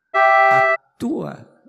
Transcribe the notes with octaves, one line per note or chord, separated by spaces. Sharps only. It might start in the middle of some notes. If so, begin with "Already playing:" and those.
G4 E5